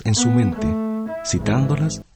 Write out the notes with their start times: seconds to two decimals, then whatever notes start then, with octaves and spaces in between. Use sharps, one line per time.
0.17 B3
0.55 A3
1.09 E4
1.37 G#1 E3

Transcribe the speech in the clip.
en su mente, citándolas